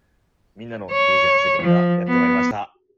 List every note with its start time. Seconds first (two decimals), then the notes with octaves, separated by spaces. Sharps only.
0.91 C#5
1.62 F3
2.08 B3